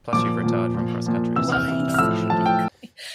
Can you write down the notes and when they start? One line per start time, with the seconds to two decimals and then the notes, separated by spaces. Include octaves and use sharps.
0.13 A#2 F3 D6
0.43 A#2 F3
0.74 A#2 F3
1.06 A#2 F3
1.36 C3 E3 E6
1.52 F6
1.68 C3 E3
1.94 F6
1.99 A2 F3 E6
2.30 A2 F3 A5
2.46 G5